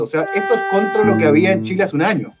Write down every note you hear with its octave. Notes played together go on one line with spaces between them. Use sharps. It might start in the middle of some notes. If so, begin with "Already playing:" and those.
G4
A2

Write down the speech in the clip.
O sea, esto es contra lo que había en Chile hace un año.